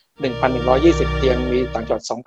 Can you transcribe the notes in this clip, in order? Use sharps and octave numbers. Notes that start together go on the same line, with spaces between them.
B1 B2 D#3 A#4 D5